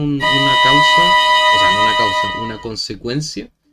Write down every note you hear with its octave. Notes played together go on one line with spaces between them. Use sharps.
D#5 B5